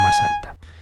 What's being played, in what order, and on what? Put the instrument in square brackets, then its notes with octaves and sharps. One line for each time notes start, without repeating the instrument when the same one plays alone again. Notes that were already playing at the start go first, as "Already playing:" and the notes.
Already playing: [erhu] G#5